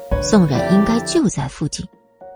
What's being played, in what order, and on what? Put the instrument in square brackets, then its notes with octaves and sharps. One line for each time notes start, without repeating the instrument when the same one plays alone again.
[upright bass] D3 [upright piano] B4 [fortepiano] C#5
[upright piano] F2 [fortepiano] E4 D5 [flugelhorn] G4